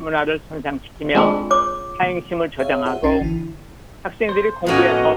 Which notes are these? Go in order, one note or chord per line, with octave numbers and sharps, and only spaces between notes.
G#3 C4 D4 F4 G#4
C#5 D6
G#4 C#5 E5 F5
F4 G#4 C5 E5 F#5
B1 C#4 D#4 G5 A6 C7
G#1 D3 E3 E4
C5
A2 F3 A#3 B3 C#4 F#4 D#5 G#5